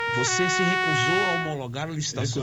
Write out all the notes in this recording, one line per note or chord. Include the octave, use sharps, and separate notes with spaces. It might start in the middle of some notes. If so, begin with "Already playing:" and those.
Already playing: A#4
F#4